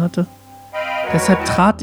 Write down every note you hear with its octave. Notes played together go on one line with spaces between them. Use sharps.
C4 D#5 F5 G5 B5
D#3 G#3 F#4 A#4 B4 C#5
E4 F#4 D#5 G5 A5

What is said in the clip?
hatte. Deshalb trat